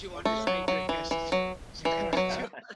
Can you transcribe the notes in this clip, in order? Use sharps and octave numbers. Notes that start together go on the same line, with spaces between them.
A3
F#3
F#3
E3
E3
F#3
E3
E3
F#3